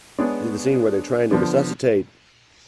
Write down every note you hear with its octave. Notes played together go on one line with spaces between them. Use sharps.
G#3 B3 D4 G#4 C#5
D3 F3 B3 D4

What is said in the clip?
the scene where they're trying to resuscitate